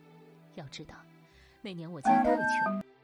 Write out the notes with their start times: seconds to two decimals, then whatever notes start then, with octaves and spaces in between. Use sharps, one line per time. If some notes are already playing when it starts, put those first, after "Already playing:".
2.05 A3 B3 C#4 D#4 E5 G5
2.24 D#4 B4 D#5 F5
2.37 A5 G6
2.66 G3